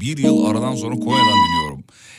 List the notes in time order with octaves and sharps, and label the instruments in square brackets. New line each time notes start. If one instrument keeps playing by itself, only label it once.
[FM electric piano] G#3 A#3 D#4
[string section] B5